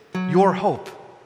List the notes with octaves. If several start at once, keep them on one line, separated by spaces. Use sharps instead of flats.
F#3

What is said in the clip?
your hope.